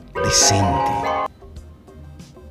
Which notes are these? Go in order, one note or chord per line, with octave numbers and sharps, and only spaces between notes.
F4 G4 A4 B4 C#5
C#4 G4 C5 E5 F5 G#5
D5 F5 A#5 C6
C5 G#5
A4 D#5 F#5 G5 C6 C#6